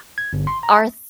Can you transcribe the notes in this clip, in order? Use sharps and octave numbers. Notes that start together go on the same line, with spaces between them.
G#6
G1
C6
A#5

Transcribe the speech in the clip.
Our